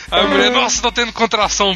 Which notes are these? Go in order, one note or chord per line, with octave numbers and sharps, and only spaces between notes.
G#3
D4
C#4
B3